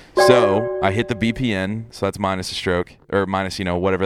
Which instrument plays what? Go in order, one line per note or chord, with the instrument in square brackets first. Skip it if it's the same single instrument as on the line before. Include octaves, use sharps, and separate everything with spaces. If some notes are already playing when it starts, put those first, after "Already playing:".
[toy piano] F#4 D5 G5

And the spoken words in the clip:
So I hit the BPN, so that's minus a stroke or minus you know whatever